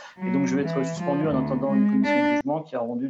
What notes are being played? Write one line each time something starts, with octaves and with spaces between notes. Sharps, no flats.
F#3
E3
F3
D2
G#3
D4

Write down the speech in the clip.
Et donc je vais être suspendu en attendant une commission de jugement qui a rendu